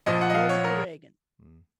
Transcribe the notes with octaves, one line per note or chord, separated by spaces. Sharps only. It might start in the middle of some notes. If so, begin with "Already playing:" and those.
A#1 A#2 F3 D#5
F#5
D#5
F5
C#5
A#4